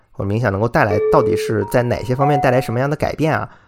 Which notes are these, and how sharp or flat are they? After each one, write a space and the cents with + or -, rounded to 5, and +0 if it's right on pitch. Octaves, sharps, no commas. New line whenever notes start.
A4 -30
A#5 +20
F#5 -15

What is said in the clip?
或者冥想能够带来到底是在哪些方面带来什么样的改变啊？